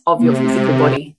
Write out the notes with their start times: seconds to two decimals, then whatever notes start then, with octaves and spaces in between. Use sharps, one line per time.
0.20 C3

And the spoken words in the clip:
of your mm. physical body